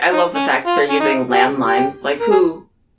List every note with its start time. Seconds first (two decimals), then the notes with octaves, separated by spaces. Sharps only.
0.13 D#4
0.35 C#4
0.67 F4
0.89 C#4
1.00 D#4
1.33 G4
1.65 G4
2.20 A#4
2.30 G#4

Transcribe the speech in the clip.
I love the fact they're using landlines. Like, who